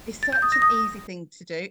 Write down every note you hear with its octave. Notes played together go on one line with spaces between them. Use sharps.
A6
G6
D#6
A#6
D#6